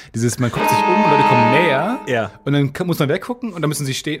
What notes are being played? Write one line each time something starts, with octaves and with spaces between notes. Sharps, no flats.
G3 G#3 D#4 A4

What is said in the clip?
Dieses, man guckt sich um und Leute kommen näher. Ja. Und dann muss man weggucken und dann müssen sie stehen.